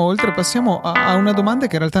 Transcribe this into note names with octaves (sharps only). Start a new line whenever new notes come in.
D3 D4
F2
F3 B3
F2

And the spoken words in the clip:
oltre, passiamo a, a, una domanda che in realtà